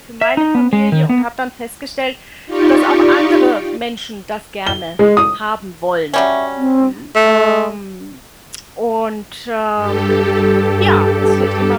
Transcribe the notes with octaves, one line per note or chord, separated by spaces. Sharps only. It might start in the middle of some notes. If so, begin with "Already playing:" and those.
E5
D#4
B3
G#3
D#3
B3
D#4 F4 G4 D5 C#6
G7
G#3
D#6
F#3 G3 C#4 E5
C4
A3
G2 G4 A4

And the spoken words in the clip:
für meine Familie und habe dann festgestellt, dass auch andere Menschen das gerne haben wollen. Mhm. Ähm, und ähm, ja, es wird immer